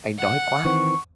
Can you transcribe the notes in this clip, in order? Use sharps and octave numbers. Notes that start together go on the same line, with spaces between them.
F#5
D#3 E3 C4 C#6